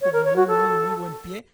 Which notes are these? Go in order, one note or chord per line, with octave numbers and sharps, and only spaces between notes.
C#5
A#4
C#5
F#4
A4